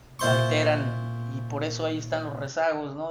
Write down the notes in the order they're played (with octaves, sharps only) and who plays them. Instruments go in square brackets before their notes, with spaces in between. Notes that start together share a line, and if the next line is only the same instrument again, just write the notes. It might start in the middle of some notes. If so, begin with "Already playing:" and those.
[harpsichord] A#2 E4 C5 C6 C#6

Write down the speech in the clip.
Alteran y por eso ahí están los rezagos, ¿no?